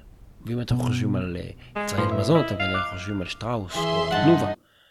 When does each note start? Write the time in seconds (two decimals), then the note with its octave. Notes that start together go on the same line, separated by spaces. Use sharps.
0.71 B2
1.76 G#3
1.98 A2 F3 B4
2.11 E5
2.35 E4 D#5
2.60 F5
2.74 D6 F#6
3.74 E3 G#4 E5 C6
4.11 G2 D#4 F#5 A5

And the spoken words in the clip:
ואם אתם חושבים על אה, יצרנית מזון, אתם כנראה חושבים על שטראוס או תנובה.